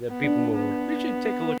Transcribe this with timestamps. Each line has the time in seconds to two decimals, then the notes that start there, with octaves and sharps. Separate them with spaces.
0.09 B3
0.24 D4
0.55 B3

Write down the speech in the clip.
the people mover. We should take a look